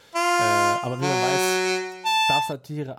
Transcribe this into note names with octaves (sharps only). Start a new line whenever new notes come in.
F4
F#3
A5